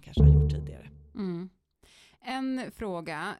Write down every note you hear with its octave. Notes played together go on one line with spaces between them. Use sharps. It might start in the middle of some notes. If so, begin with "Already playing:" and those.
D2 D3